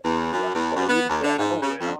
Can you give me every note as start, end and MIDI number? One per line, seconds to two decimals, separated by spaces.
0.02 0.31 40
0.32 0.50 42
0.54 0.72 40
0.76 0.86 42
0.88 1.06 59
1.09 1.21 39
1.22 1.32 50
1.37 1.55 44
1.62 1.73 49
1.80 1.91 41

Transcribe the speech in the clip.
esa gestión por el irse a la nube, ¿no?